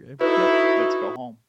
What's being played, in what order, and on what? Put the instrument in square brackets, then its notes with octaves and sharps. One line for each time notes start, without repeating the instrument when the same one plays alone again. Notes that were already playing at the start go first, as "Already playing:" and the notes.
[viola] D#4 A4 [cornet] E4 [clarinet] F#4 [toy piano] B4